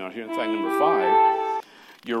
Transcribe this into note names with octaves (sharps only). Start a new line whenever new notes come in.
E4
G4
A4